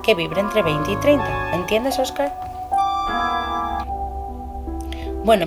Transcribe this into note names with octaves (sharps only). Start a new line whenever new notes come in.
F4 C#5
G#1 A4
G#5 A5
D6
G#3 A#3 E4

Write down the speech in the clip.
que vibra entre 20 y 30. ¿Entiendes, Oscar? Bueno,